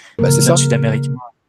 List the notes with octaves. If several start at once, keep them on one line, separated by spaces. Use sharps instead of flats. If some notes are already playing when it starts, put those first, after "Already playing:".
C#3 F3 A#3 A#4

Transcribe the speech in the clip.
Bah, c'est des sud-américains.